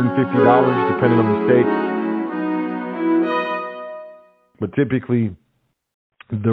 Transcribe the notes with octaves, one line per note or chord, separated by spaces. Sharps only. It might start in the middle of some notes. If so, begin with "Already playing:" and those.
Already playing: F#3 C#4
G#4 B4
F#4 A4
F#3 A3 C#4 E4 G#4
D#4 F#4
E4
F#3 B3 D#4
E4
B4 D#5